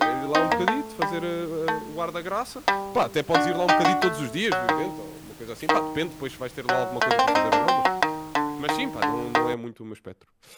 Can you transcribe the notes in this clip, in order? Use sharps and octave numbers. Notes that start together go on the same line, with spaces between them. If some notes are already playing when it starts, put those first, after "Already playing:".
D#4 G4
C4 D#4
A#3
A3
G3
A3
G3
D4 F#4
D#4 G4
D4 F#4
A3
F#3
D#3
D#3
F#3
A3
A#3
C4
A#3 D4
C4 D#4
A#3 D4
C4
F#3
D#3
D3
D#3
D3
D#3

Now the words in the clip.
É ir lá um bocadito, fazer uh, uh, o ar da graça. Pá, até podes ir lá um bocadito todos os dias do evento, ou uma coisa assim. Pá, depende, depois se vais ter lá alguma coisa para fazer ou não, mas... Mas sim, pá, não, não é muito o meu espectro.